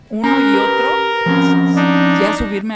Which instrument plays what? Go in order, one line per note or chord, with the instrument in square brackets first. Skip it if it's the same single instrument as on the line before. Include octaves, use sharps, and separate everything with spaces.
[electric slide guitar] C#4 A#5 [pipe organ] A#4
[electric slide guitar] G4 B4
F3 C4 C#4
[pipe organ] D4 D#4